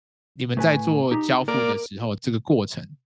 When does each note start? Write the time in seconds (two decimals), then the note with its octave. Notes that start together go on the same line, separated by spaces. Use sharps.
0.57 A2 B4 G#5
1.11 D#4 G4
1.48 A#3 A#4 D5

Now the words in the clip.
你们在做交付的时候，这个过程，